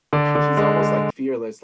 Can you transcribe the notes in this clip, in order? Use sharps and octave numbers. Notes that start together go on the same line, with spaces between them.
D3 D5
D3
G#3
G#3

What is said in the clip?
she's almost like fearless.